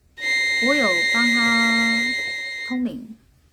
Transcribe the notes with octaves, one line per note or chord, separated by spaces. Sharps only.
A#6 C7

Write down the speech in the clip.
我有帮他通灵